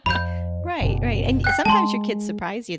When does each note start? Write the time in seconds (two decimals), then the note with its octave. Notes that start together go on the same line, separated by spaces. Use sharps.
0.06 F2 B5 G6
0.81 F#1 B2 D3
1.44 G5 F#6
1.65 G#3 A5 C6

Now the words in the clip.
right, right. And sometimes your kids surprise you.